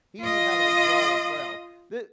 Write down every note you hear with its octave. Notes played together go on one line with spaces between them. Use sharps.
F4 D#5